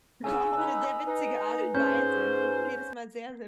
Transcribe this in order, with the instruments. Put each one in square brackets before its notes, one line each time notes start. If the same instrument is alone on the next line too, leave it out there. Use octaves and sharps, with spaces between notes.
[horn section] C#3 [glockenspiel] G#5 [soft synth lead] E6
[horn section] D#4 B4
[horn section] D#4 [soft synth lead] B4
[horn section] G#2 C5 [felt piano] C#4 [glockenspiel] G6